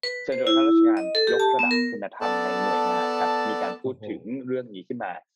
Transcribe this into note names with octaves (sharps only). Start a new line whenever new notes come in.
B4
C5
E4
D#5
A4
G4
A5
B3
A#4
B3 A4 D5 A5